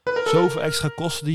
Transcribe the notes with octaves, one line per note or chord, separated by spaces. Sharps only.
B4
A#4
A4
A#4